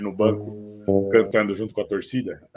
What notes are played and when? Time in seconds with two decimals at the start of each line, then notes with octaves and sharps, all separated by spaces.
0.20 G#2
0.87 G2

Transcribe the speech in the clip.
no banco cantando junto com a torcida.